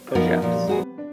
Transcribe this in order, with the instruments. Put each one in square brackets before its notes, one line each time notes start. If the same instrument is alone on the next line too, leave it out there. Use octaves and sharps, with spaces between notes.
[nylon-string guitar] F3 B3 D#4 F#4 A#4
A#2 F3
G#3 F#4 G#4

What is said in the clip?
push ups